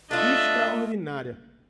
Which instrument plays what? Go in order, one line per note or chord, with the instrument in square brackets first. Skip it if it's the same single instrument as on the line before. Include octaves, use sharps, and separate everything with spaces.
[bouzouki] A3 F4 [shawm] D4 [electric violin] D#5 E5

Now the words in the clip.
extraordinária,